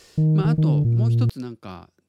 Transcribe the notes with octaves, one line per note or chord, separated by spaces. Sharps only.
D#3
D#3
D#3
D3
A#2